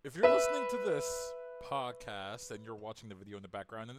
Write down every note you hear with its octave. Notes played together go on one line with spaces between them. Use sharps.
B4 E5